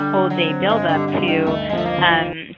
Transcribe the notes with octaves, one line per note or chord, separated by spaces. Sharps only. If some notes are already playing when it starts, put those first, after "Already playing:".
Already playing: D3 G3
D3
F#3
C4
G2 G#3
D3
G3
D3
G2
D#3
D2 A3
G#3
F3 A3
A#3
F3